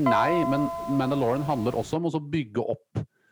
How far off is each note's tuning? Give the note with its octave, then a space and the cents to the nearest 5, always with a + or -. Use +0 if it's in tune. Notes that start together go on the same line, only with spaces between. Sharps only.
E5 +40 C6 -45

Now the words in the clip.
Nei, men Mandalorian handler også om å bygge opp